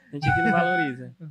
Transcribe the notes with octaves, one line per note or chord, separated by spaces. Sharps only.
G5
F#5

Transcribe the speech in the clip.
a gente aqui não valoriza.